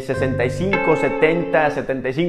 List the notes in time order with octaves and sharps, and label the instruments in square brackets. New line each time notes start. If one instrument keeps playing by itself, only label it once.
[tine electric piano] G1 C5
[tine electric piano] C#4 C5 [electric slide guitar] A4